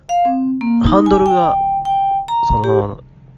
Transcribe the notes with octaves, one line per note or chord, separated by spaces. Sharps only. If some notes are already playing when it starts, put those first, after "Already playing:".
F5
C4
A#3
D#4
G#5
G5
G5
A#5
G4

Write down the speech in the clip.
ハンドルが、その、